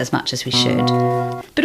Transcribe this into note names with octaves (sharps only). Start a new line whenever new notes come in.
B2
F#4 B4 F5